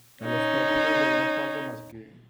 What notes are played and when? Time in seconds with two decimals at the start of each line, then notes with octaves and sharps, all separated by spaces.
0.24 C#4 D#4